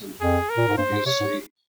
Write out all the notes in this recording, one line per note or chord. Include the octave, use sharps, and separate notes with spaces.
F2 G#4
A#4
A#2
G#2
G2 C5
G#2
C3 C#5
G#2